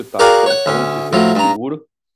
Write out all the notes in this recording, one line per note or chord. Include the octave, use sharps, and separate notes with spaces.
F#4 G#4 A#4 D5 F5 G5
C#5 F#5
D2 C#4
A2 F3 F#3
G2 A#5